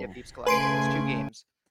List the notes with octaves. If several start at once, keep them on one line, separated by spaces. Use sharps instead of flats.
C#3 A3 B4 G#5 C6 D7